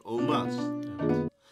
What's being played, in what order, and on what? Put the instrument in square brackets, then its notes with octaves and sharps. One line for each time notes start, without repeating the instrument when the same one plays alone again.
[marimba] B2 A#3 F4 [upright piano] D4
[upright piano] B3
B3
D4
[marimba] F#2 D#3 A#3 F4 G#4 [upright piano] D4
[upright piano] B3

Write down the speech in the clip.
Olmaz. Evet.